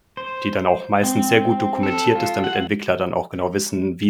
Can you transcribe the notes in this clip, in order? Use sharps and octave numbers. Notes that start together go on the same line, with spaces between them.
C5
C4
A4
F4
F#5